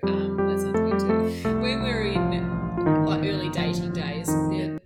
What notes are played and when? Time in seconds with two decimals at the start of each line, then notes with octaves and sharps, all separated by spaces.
0.03 F2 G3 G4
0.38 F2 G3 G4
0.74 F2 A3 A4
0.91 G3 G4
1.09 F2 A3 A4
1.45 C2 A3 A4
1.80 C2
2.15 A1 F3 F4
2.51 A1
2.77 F4
2.86 G1 D#3 D#4
3.22 G1
3.57 A1 F3 F4
3.93 A1
4.28 F2 D#3 D#4